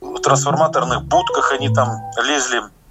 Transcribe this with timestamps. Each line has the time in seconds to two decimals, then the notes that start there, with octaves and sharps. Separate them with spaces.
0.02 F#4
0.27 C#3
0.50 E3
0.89 C#2
1.13 A#5
1.30 B4
1.60 A2
1.88 G5